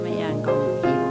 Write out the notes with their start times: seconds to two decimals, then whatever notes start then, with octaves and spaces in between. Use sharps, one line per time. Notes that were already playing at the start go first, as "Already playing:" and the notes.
Already playing: A#2 G#3 G#4 C5
0.10 G#3
0.29 A#2
0.47 F#3 G#4 C5
0.65 F#3
0.83 C3 F4 G#4